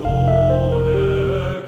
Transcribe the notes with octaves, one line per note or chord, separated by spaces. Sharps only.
G1 F2 C3 F3 F5
E5
C5
A#4
G4